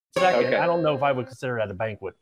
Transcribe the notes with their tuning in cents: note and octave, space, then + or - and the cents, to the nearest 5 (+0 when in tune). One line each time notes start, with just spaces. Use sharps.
C4 +0 C#5 -35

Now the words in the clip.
Second, okay. I don't know if I would consider that a banquet.